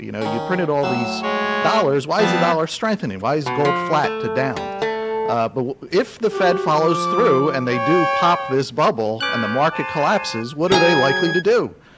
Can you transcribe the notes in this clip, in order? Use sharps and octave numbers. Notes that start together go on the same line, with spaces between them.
D#3 C#4
A2 F#3 E6
G#3 C#5
F3 G3 B3 C4 A5
B2
F3
A3
G3
A3
F#4 G4
F3 D6
C#5 G5
C#4 B4 D6 F#6 G6
C5 G#5 A5
F#3 G#4 G5 G#5 A#5 G#6